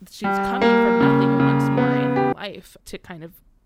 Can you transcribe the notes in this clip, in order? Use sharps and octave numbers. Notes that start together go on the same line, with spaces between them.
G3
A#3
C#3
C#3
B3
G4